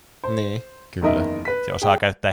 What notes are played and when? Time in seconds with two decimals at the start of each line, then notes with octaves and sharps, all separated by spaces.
0.24 C5
1.01 F#1 E2 D#3 A#4 D#5 E5
1.45 B4 B6
1.82 G#4 G5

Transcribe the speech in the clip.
Niin. Kyllä. Se osaa käyttää